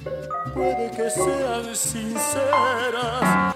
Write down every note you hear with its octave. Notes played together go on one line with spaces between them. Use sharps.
G4 C5 D5
F5 D#6
F#4 D5 F#5
D#5
F4 F#4 C#5 G5 C#6
D4
C6
F#2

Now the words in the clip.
puede que sean sinceras,